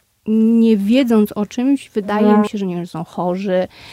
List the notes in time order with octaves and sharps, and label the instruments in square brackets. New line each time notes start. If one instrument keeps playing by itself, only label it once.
[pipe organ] G#3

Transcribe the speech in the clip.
nie wiedząc o czymś, wydaje im się, że nie wiem, że są chorzy,